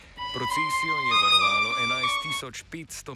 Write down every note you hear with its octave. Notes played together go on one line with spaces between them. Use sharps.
B5
C6
D#6
D6
D6
C#6